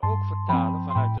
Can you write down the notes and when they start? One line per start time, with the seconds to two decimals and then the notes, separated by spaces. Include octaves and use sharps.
0.03 G2 A5 C6
0.49 F3 C4 G5 B5
0.90 C6
0.95 A2 G5 B5